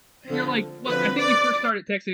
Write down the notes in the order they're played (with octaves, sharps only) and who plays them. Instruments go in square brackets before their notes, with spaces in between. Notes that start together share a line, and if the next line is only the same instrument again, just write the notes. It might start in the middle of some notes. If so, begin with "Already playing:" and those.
[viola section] D3 F3 C4
D3 F3 C4 B4
D5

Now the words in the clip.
you're like, what? I think you first started texting.